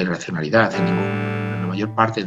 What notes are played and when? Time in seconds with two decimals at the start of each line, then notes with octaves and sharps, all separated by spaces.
0.73 A2 D3 G3